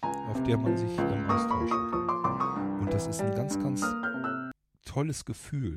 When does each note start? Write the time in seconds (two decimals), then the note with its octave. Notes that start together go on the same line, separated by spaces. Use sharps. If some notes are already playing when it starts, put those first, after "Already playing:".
0.03 C#2 G#5 A#5
0.35 C3
0.66 F3
0.98 C#2
1.29 A#3 C#6 D#6
1.50 B5 C#6
1.61 A#2
1.71 C#6 D#6
1.92 F3 C#6 D#6
2.09 C6 D6
2.24 C2 C6 D6
2.40 C#6 D#6
2.56 G2
2.87 E3
3.19 G3
3.51 G2
3.82 A#3 D#6 F6
4.03 F6 G6
4.14 C3
4.24 E6 F#6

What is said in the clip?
auf der man sich ähm, austauschen kann. Und das ist ein ganz, ganz tolles Gefühl.